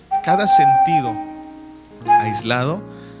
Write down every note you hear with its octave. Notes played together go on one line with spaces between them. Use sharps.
G5
G5
G5
G#5